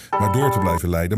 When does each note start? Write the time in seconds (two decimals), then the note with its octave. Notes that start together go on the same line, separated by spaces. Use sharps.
0.13 G3 A4
0.42 G3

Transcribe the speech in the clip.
maar door te blijven lijden.